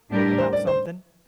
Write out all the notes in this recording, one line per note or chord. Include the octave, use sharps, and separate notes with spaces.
A2 G3 D4 G4 A#4
C5
D5
C5